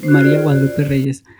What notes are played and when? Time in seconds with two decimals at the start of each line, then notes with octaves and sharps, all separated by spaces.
0.03 C5
0.08 F#4
0.14 G#4
0.19 F4
0.24 D5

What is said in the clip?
María Guadalupe Reyes.